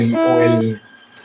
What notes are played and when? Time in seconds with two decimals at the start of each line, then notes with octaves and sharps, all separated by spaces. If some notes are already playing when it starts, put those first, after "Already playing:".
0.14 E4